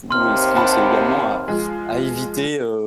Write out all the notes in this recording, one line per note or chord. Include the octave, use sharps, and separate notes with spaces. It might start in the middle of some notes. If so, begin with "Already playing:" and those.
D#2 C3 C4 C6 F6
F#5 A5 B5
F3 G#3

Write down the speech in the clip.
ou est-ce que c'est également à, à éviter